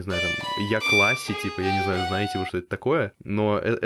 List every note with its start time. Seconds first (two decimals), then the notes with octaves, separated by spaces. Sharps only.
0.10 D5
0.42 B5
0.81 D6
1.26 G#4
1.61 G4
1.94 F#5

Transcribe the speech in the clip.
знаю, там, я классе, типа, я не знаю, знаете вы, что это такое, но это,